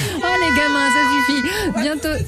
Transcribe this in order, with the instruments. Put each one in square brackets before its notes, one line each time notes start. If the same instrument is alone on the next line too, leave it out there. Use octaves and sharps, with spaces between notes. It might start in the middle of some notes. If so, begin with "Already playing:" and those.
[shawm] B4 [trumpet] B5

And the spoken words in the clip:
Oh les gamins, ça suffit. Bientôt,